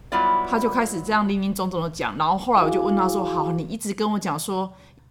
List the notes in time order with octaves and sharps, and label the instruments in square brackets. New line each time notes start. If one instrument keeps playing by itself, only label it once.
[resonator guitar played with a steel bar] F#3 G3 B3 E4 F4 D5
[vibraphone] E4 F#4 G#4 F5 G#5 D6